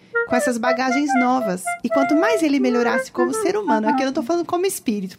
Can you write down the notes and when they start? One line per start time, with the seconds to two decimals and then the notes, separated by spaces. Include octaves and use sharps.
0.15 A#4
0.31 E5
0.40 D5
0.66 E5
0.90 F5
1.09 G5
1.16 F5
1.41 E5
1.66 F5
1.91 E5
2.03 F5
2.13 E5
2.59 G4
2.70 A4
2.81 A#4
2.92 C5
3.18 F4
3.32 A4
3.43 G4
3.68 D4
3.86 D4
3.93 C4
4.17 A#3